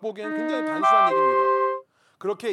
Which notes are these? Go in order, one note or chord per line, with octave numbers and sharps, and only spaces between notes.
D#4
E5 G5 C6 D6
G4 C5 C6